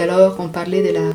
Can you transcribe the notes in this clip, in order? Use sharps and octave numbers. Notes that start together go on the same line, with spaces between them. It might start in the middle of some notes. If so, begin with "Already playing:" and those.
Already playing: A#4
G#4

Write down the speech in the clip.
à l'heure, on parlait de la